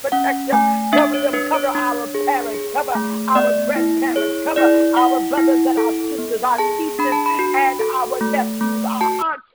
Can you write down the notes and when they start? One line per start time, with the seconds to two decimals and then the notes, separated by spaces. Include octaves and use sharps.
0.12 C#4 F#5
0.52 A3 G#5
0.93 D4 E5
1.14 C#5
1.33 D4 B4
1.54 C#5
1.75 D4
2.15 G#4
2.55 G#4
2.95 A3
3.35 B3 D5
3.76 E4
4.16 G#4 C#5
4.56 E4 D5
4.97 E4 F#5
5.38 E4
5.77 A4
6.18 B3
6.58 G#4 A5
6.99 D4 B5
7.12 A5
7.26 B5
7.39 F#4
7.79 A4
8.21 A3
8.61 A3
9.01 F#4 A5